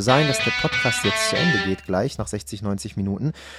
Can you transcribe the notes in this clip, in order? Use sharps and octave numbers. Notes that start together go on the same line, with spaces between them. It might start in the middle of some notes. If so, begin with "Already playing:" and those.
A3
B3
B3
A3
G3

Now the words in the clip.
sein, dass der Podcast jetzt zu Ende geht, gleich nach 60, 90 Minuten.